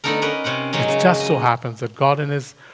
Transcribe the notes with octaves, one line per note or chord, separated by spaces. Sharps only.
D3 A3 B3 D#4 A4 A#4
C#4 D#4 A#4 B4 D5 D#5
C3 C#4 C5 F#5
F#3 G#3 C#4 D#4
C#3
D#5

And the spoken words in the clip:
It just so happens that God, in His